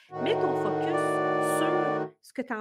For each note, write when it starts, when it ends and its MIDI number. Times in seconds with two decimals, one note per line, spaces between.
0.11 2.03 45
0.11 2.03 51
0.11 2.03 66
0.93 1.97 74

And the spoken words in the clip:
Mets ton focus sur ce que tu as